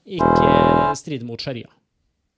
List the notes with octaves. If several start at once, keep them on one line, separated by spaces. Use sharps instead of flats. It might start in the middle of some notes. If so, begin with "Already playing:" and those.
E1 C#4 E4 C5